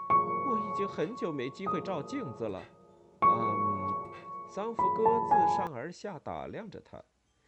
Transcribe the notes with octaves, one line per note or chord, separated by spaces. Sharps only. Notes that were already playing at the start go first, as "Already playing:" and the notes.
Already playing: C#6
C#6
D#6
C#6
B5
A5
G#5